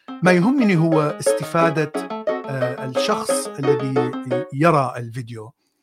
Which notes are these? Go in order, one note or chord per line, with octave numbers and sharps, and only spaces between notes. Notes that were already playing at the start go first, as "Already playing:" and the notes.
C4
E4 G#4 D#5
C4
E4 G#4 D#5
G#3
D#4 A4 C#5
G#3
D#4 A4 C#5
D#3
F#3 C#4 E4 G#4
D#3
F#3 C#4 E4 G#4
A3
C4 F#4 A4 D#5
A3
C4 F#4 A4 D#5
A3
C4 D#4 G#4 C#5
A3
C4 D#4 G#4 C#5
G#3
D#4 F#4 A4
G#3
D#4 F#4 A4
C4
D#4 F#4 C#5